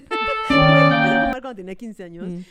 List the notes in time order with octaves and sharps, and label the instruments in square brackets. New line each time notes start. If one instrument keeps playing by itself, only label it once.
[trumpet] A4
[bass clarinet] D#3 [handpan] C#4 [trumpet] D5
[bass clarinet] A#3 [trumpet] G5